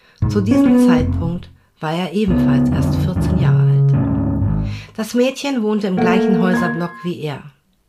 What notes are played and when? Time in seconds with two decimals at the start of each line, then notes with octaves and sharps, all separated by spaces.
0.22 G#2
0.51 C#4
0.66 B3
0.98 F1
2.28 C#2 B3
2.72 F2 D3 G3 C4
3.16 D#2 G#2 F3 D4
3.40 C#3
3.93 D2 G#2 A3 C#4
4.42 G#1 G#2
5.97 A3 A#3 F#5
6.53 C6 G#6